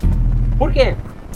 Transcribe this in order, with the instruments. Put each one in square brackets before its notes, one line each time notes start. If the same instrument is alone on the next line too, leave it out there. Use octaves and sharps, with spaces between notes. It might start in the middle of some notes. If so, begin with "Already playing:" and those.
[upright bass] E1 A2